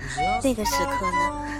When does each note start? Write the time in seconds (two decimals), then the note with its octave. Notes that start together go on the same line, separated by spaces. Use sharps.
0.17 F#5
0.65 A#5
0.72 B5
0.87 C6
0.91 B5
1.02 C6
1.12 B5